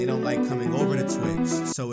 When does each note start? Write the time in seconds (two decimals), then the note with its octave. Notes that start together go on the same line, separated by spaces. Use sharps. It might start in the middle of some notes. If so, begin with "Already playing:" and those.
Already playing: F#3
0.09 A3
0.23 D4
0.37 B3
0.51 F#4
0.66 E3
0.80 G3
0.94 C#4
1.08 E4
1.23 E3
1.37 B3
1.51 E4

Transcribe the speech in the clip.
they don't like coming over to Twitch. So